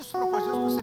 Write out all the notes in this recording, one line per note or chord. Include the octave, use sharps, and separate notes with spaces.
F#4
G#4
B3